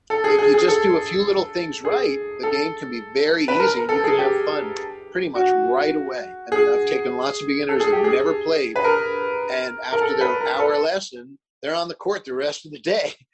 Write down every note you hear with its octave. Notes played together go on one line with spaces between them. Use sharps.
A4
G#4
G#4
G#4
A4
G#4
A4
B4
A#4
A#4
A4
G#4
G4
F#4
G#4
A4
G#4
G4
G#4
B4
A#4
A#4
A4
B4
A#4
A4